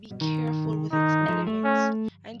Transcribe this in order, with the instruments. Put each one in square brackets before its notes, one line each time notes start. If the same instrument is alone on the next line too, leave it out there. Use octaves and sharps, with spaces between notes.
[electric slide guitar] D#3
[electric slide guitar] D#3 [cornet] D#4
[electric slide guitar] F3
A3
[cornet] C#4